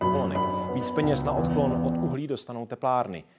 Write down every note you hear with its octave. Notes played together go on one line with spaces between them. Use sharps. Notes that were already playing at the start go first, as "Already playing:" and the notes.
F#2 B5
F#2 B5
B3
C#2
E2
E2